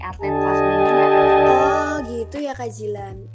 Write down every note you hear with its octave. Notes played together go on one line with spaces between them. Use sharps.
D3 G4 D#5 G#5 A5